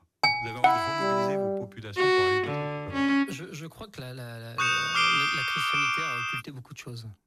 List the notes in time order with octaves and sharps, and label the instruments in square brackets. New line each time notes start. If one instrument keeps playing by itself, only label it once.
[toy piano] G#5
[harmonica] E4 [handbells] F#5
[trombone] G3
[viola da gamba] F#4
D3
C#4
[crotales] C#6 D#6 F#6 G6 C#7 E7
D6 F6 C7 D7 G7
D7 E7